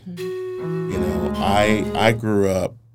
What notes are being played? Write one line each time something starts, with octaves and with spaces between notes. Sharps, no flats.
F#4
E3
D2 G#3
C6
G#4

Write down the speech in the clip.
Mm-hmm. You know, I I grew up